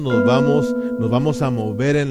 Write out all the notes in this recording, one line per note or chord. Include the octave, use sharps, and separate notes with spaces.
A#3 B3 B4 F6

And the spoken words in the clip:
nos vamos, nos vamos a mover en